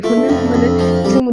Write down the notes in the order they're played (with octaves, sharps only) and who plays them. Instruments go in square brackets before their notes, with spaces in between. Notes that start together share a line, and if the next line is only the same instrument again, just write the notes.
[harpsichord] A3 [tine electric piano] F4
[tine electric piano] D4
[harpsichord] F2 [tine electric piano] C4
[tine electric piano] D4
[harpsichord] F2
F3
G3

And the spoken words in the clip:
вони на мене цими